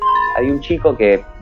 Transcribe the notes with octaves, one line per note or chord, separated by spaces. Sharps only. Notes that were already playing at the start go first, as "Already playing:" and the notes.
C6
B5
A6